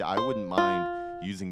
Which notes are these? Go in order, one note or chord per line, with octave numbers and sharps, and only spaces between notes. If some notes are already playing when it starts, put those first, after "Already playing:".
C5
F4